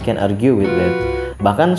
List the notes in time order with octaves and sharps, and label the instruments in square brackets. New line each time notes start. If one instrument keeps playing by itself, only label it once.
[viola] F4 [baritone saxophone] F#4 [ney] B4